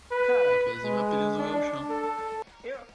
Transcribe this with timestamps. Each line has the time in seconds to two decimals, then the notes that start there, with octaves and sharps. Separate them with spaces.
0.11 B4
0.84 G#3
1.39 D4
1.90 A4